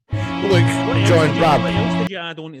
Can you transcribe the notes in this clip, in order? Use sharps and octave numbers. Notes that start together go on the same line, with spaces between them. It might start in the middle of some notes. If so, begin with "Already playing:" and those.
G#2 F3 A#3 C#4 E4
A#2
A2
G#2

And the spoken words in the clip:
Well, look, What else, John did you, Rab, what else did you add on to